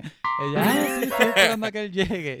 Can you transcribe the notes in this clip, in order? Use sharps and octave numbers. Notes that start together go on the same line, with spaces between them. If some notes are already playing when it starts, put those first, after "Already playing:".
A#5 C6 D6 B6
C3 F#3 G#3 A3
C4 G4 F5 A#6
B4 C#5 E5 F5 A#5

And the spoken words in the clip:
Ella, ah, sí, estoy esperando a que él llegue.